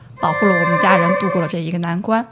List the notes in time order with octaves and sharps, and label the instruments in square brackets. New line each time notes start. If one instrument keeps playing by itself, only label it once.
[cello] C5 D5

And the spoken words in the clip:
保护了我们家人度过了这一个难关。